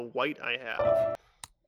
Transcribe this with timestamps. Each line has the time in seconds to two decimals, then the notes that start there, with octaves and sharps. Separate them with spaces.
0.79 D5
0.85 E5